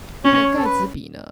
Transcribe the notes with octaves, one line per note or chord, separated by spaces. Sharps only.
C#4 C#5
C#5
A4
B4